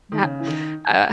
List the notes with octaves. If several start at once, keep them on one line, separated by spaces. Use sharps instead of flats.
D#3
C#3
E3
D#3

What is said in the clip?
Ja, äh,